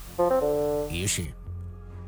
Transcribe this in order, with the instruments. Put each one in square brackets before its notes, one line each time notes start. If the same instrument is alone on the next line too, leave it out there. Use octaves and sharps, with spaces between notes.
[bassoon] F3
C4
D3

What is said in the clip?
于是，